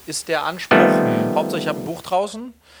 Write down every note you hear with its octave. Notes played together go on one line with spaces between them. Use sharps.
D#3 F3 G3 A3 B3 C4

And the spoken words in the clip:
Ist der Anspruch, mhm. Hauptsache ich habe ein Buch draußen?